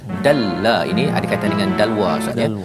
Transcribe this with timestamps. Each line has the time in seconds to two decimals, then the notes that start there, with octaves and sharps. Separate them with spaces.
0.09 F#3 A3
0.29 B2 F4
0.48 F#3 A3
0.68 A#2
0.88 F3 G#3
1.07 A#2
1.27 F3 G#3
1.46 A#2 E4
1.66 F#3 A3
1.86 A#2
2.06 F#3 A3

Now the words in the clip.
Hmm. Dalla ini ada kaitan dengan dalwa Ustaz ya.